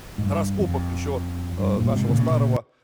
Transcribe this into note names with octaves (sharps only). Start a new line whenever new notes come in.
G#2
G2
F2
G2
G2 A#2
G#2 C3
A#2 C#3
A#2 C#3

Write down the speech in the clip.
раскопок еще нашего старого